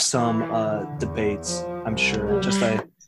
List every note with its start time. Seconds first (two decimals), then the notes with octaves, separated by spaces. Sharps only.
0.14 E3
0.60 D3
0.95 E2
1.44 F3
1.87 C2
2.28 G3